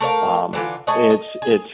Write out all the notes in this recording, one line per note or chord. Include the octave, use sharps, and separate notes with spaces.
A3 A#4 C#5 F5
D3 E3 F4
A3 G#4 C#5 D#5
D#5
G#4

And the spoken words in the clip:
Um, it's it's